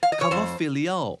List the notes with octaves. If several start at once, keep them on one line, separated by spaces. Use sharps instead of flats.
F5
D#5
C#5
F2 C5